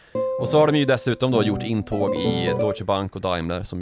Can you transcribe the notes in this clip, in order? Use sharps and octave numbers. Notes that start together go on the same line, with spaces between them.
C5
E2 C3 G3
B2 G3 B3
E5
D5
C5
B4
B2 G3 B3 A4
B4
D5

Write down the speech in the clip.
Och så har de ju dessutom då gjort intåg i Deutsche Bank och Daimler som